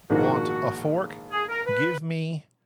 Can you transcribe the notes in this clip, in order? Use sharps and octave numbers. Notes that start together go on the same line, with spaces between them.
A#1 G#2 D#3 A#3 F#4
G#4
A#4
B4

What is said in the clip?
want a fork. Give me